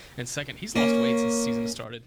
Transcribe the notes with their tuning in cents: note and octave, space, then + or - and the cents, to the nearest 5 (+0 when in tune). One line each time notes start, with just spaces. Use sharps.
A#3 +0 C#4 +0